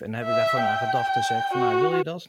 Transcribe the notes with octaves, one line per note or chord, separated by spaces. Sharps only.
E5
G5
F#4